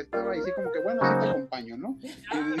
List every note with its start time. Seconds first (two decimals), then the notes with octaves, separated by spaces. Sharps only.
0.13 A#3 C#4 F4 A#4
0.24 A#4
0.35 A#4
0.45 C#5
0.57 C5
0.65 A#4
0.74 C5
1.01 C#3 F#3 A#3 D#4 F#4